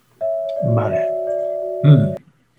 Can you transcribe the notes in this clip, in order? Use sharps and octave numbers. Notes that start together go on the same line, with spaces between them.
C#5 E5
C#5
D5
F#4
C#5 E5
F#4
D5
F#4
F#4
C#5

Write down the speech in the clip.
Vale. Mm.